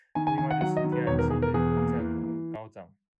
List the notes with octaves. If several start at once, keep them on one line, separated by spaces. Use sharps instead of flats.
D#3 G#5
G#5
D#3 G#5
F#5
F#3 F#5
D#5
D#3
B4
E1 C#5
A#4
E1 G#4
A#4
E2 G#4
A#3
E3
E3